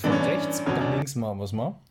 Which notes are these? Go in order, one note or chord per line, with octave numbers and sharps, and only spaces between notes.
A1 G2 E3 D4
C#4
D4
E1 E2 B2 C#4
D4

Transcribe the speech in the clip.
Von rechts nach links machen wir es mal.